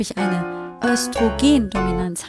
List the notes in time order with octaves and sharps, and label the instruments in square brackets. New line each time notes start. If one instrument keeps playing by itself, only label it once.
[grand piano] F3 D4 F4 [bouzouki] C4 F#5 G#5
[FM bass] B3 [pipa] F4 F#4 [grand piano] F#6 G#6
[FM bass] C#2 [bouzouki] A2 E3 A#5 [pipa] C#5 G5
[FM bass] F#1 [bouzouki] F4 A4 F#5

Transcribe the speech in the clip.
ich eine Östrogendominanz